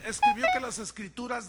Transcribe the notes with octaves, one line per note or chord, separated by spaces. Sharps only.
G#5
E5
F#5